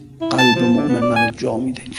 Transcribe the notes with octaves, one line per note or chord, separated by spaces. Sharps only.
E4
A5
F3
D3
B3
D5
G#5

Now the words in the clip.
قلب مؤمن منو جا میده.